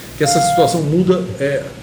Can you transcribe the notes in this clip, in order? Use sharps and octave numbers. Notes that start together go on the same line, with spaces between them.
F5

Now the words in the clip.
que essa situação muda é,